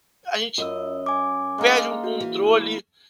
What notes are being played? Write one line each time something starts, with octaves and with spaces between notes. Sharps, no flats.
F#2 F4 D#5 E6
G#5 D6
G#3 A#3 D4 D#4 A#4
F#4
E3